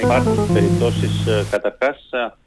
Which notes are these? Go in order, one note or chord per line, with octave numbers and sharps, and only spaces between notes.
A1 G#2 E3 B3 B4
B3 B4
A3 A4
G#3 G#4
A1 G#2 E3 F3 F4
G#1 G#2 E3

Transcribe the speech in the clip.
Υπάρχουν περιπτώσεις ε, καταρχάς